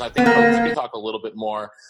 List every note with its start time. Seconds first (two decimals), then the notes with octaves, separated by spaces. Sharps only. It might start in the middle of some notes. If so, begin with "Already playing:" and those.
0.18 B3
0.26 A#3